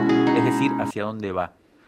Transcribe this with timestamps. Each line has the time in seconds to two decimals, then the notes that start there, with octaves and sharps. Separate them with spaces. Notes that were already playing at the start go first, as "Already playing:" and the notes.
Already playing: B2 G#3 C#4 E4 F#4
0.09 G#4
0.27 D#4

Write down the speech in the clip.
es decir, hacia dónde va.